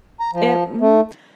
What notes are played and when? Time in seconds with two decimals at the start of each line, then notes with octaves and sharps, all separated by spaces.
0.20 A#5
0.34 F3
0.81 A3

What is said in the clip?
Äh, mh,